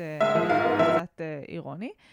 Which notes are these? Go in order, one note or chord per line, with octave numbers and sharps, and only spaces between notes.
G#3 E5
F3
G#2 F5
B3
F3 E5